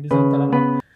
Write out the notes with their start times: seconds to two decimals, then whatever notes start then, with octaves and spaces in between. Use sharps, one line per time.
0.11 C#3 B4
0.53 B3 B4